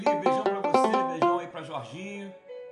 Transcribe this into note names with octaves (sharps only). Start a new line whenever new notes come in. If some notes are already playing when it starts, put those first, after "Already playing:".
D4
C4
G3
D4
C4
A3
C4
F4